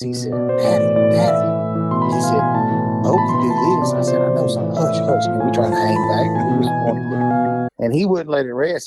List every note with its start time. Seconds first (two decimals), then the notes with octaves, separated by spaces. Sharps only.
0.01 B2
0.17 B2
0.32 B2 D5
0.49 B2 C5
0.64 A2 D5
0.80 E3
0.96 A2 D5
1.12 E3
1.19 F5
1.28 A2 E5
1.44 E3
1.60 A2
1.75 E3
1.91 B2 C6
2.02 B5
2.07 B2
2.12 G#5
2.23 B2 F5
2.39 B2 G#5
2.54 A2 A5
2.71 E3
2.86 A2
3.02 E3
3.13 A5
3.18 B2 B5
3.29 B2 C6
3.40 B5
3.50 B2 A5
3.58 B5
3.65 B2 A5
3.82 C3 D5
3.98 F3
4.08 C5
4.13 C3 D5
4.30 F3
4.45 A2
4.61 E3
4.77 A2 E5
4.93 E3
5.09 A2 F5
5.25 F3
5.40 A2 G#5
5.56 F3
5.72 A2 A5
5.88 E3
5.96 B5
6.04 A2 A5
6.19 E3
6.35 B2 G#5
6.51 B2
6.67 B2 G#5
6.83 B2
6.99 B2
7.15 B2
7.21 G#5
7.31 B2 F5
7.46 B2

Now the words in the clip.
He said, "Daddy, Daddy," he said, "Bo can do this." I said, "I know, son. Hush, hush." You know, we trying to hang back. We just want to look, and he wouldn't let it rest.